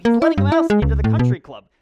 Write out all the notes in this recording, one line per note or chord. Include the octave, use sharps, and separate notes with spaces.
A#3
E4
G2
E4
G#3
C#2
A2
B2